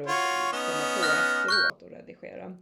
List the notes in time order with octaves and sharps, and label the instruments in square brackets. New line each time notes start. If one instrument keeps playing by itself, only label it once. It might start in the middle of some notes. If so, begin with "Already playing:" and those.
[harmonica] F4 F#4 C#5
B3 C#4 D#4
[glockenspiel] F6 F#6 A#6
C#6 F#6 G6